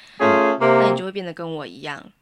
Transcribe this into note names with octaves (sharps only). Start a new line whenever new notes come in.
A3 C#4 F4 G#4
C3 A#3